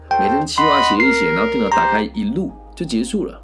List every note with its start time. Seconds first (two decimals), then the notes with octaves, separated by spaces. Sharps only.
0.11 F#4 A4 C5 G5
0.58 D#5 F#5 B5 C6
1.00 A#4 C7
1.72 G4 C5 A#5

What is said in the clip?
每天企划写一写，然后电脑打开一录就结束了。